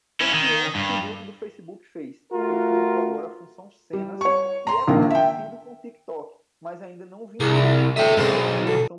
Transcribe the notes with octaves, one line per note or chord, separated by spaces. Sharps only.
C#4 E4
D#3
G2
A3 F4 F#4 A#4
G3
C#5 C#6
A#5 C6
A#1 D#3 A#3
E5 G5
C2 G#4
D2 A2 E5 G5 D#6
B1 G2 G#3 C4 C5
D3